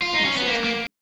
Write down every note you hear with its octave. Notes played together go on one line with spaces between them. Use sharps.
F4
D#4
C#4
B3
A#3
A#3